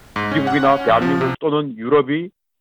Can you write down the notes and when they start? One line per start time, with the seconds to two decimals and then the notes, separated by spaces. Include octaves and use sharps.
0.16 G#2
0.32 C#4
0.47 F#5
0.65 C#4
0.88 A#1
1.02 F3
1.21 C3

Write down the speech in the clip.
미국이나 대한민국 또는 유럽이